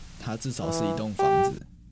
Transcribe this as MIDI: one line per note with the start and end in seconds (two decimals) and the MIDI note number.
0.63 0.97 52
1.19 1.46 67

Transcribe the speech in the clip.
它至少是一栋房子。